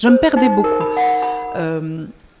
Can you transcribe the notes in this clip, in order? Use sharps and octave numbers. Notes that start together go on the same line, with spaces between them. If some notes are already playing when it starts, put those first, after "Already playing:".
C5
D#4
A#4
B5
F#5
B5